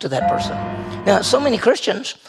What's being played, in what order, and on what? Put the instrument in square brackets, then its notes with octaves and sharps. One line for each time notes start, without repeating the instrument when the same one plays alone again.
[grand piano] G1 G2 [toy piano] C5 F5 A5
[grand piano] G#1 G#2
A#1 A#2